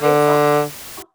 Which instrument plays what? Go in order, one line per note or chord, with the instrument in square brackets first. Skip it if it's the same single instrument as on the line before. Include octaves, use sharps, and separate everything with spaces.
[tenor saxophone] D3